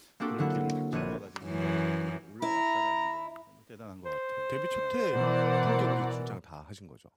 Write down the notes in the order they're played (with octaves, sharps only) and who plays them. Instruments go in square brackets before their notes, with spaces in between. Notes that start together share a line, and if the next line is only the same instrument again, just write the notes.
[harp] A#3 C4 D4 F#4 G4 A4
D3 F#3 E4 F#5
A#1 B4 C#5 D#7
[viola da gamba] F#2 E3
[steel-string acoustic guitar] E4 [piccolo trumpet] A#5
[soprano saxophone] C5
[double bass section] B2 E3 [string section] A#4 D5 F#5